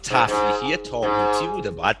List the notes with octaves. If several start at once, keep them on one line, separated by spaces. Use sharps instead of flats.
G#2
G#2
G#2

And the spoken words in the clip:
تفریحی تاغوتی بوده باید